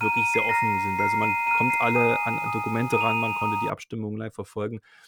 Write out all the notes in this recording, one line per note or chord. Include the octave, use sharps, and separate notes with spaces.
A#5 F6 D#7
D#7
C7
A#5 F6 A#6
A#5 F6 C7
D#7
A#5 F6 D#7
C7
G#5 D#6 D#7
G#5 D#6
A#5 D#6 D#7
F7
D#7
A#5 D#6